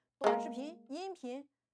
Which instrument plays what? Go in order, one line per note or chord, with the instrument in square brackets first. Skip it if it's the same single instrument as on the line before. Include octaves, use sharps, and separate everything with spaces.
[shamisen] G#3 A#3